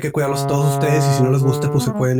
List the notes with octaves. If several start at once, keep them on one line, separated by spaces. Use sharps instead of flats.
C#3
C#3
D3
B3
A3
G#3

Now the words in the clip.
que cuidarlos todos ustedes y si no les gusta, pues se pueden